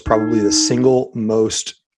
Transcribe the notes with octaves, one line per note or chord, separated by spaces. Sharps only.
D#4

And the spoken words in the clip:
probably the single most